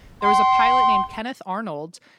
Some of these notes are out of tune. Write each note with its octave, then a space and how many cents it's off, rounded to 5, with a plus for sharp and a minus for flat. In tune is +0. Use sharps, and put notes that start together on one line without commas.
G5 -45 C6 +0